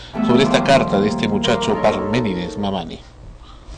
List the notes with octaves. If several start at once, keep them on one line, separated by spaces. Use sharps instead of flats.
E3 G3 A3 B3 F#4 E5
D#2 F3 G3 F#4 C6 D6
A#3
A#4 F5 C6 D6
D#4 A4 A#4 C#5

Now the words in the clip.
sobre esta carta de este muchacho Parménides Mamani.